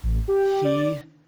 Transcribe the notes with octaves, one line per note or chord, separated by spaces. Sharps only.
A1
G4
D5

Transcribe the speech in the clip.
he